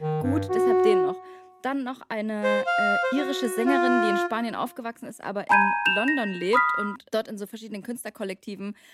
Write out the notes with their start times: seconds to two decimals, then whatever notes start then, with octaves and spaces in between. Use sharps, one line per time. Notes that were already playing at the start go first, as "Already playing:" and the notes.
0.02 D#3
0.22 G2
0.49 F#4
2.43 C5
2.66 F5
3.03 C5
3.17 F#4
3.66 F4
5.49 G#5 A#5 B5 G6 G#6 D#7
5.86 G6 E7 F7
6.08 A#6
6.53 B5 D#6 F6 B6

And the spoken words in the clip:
gut. Deshalb den noch. Dann noch eine äh, irische Sängerin, die in Spanien aufgewachsen ist, aber in London lebt und dort in so verschiedenen Künstlerkollektiven